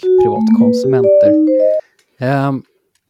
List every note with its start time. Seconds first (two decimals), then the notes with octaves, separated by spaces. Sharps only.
0.03 F#4
0.18 G#5
0.36 A3
0.48 A#3
0.60 B4
0.84 G4
1.04 D5
1.25 D#4
1.47 C5
1.60 D#5